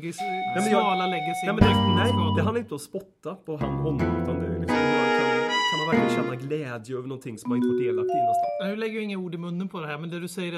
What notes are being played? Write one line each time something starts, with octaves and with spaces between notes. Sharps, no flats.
F#5
G2 G3 A#3 B5
C#2
F2 E3 B3
B3 D#4 G#4 A#4
B5
B2 G#3 A#3 F4
B3
F#4
F5
D5